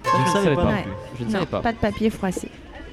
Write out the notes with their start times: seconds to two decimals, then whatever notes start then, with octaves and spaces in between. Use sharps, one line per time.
0.04 A4 C5 C#5